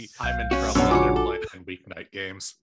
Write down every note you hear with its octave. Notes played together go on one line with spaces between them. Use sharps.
B1 F5 G6
C#4 F#4
A#1 F#2 B2 G3 C#4 D4 C#5 F#5
G#2 C#3 F4 F#4 C#5 G#5 D6
A4